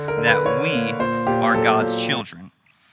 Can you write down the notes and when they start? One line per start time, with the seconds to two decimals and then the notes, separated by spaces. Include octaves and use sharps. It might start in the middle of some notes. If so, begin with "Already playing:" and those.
Already playing: D3
0.08 A#4
0.18 D3
0.27 B4
0.45 D3 C#5
0.73 A#3
0.99 A#2 C5
1.27 A#2 G4
1.54 F#3 A4
1.81 A#2